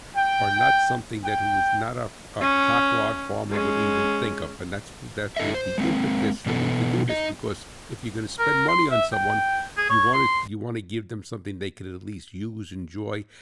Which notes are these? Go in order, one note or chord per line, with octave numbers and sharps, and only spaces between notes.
G5
G5
C#4
G#3 C#4
E4 A4 D#5 E5
C5
G#3 A#3 C4
B2 E3 B3 A4
D#4 D#5
A#4
C6
E5
G5
G#4
C#5
C6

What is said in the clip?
are not something that who is not a, a, hot rod farmer would even think of, and that's that was the impetus for me to do this. Because if you're going to spend money on someone, you want to you want to give them something they can at least use, enjoy,